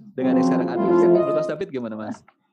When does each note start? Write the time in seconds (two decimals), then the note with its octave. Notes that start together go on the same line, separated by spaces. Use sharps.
0.20 C#3 F3 F#3 C4
0.75 F3 A3 C4 E4 F4
1.15 D#5